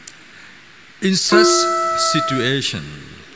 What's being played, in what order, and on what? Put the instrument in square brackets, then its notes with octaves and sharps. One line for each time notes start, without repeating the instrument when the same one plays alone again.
[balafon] F4 [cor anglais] E5